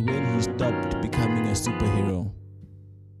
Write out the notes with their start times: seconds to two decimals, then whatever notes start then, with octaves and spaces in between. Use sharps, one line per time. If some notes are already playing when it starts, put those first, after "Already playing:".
0.08 A#2 F#3 C#4 F4 A#4
0.35 B2
0.61 D#3 F#3 C#4 F4 A#4
1.13 D#3 B3 F4 G#4 B4
1.66 F3 B3 F4 G#4 B4
1.84 F#3